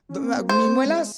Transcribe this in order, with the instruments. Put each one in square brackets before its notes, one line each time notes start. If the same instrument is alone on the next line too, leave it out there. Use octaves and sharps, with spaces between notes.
[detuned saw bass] C#4
C4
A#3
[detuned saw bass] G#3 [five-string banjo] C5
[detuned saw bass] C4
G#3